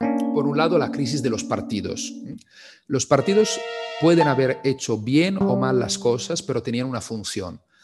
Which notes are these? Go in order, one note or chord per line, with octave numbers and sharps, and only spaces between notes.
A#3 C#4 D4
A#4 E5 F5
A5
G3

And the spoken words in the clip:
Por un lado, la crisis de los partidos. Los partidos pueden haber hecho bien o mal las cosas, pero tenían una función,